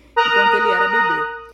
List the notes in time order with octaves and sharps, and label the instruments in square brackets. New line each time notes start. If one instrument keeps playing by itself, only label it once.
[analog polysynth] A#4 A#5 D#6 F#6